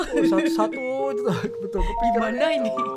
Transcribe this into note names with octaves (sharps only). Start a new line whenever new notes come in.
E4
C#7
G#4
A#4
A#5
F5
A#6
E5
D6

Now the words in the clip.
oh, satu, satu itu tuh, betul kepikiran Gimana itu, ini?